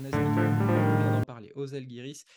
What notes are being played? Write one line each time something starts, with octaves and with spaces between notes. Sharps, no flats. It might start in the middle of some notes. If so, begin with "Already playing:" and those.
A2 D3 A3 D4
D3 F3
G3
F3
D#3 G3